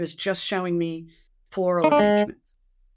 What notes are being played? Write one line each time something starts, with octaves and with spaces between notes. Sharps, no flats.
D#4
D4
G#3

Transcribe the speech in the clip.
was just showing me floral arrangements.